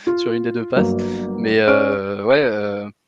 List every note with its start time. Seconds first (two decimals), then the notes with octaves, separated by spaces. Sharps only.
0.07 F4
0.76 G1 F#3 A#3
1.67 C#4 G#4 C#5 D5 F6 D7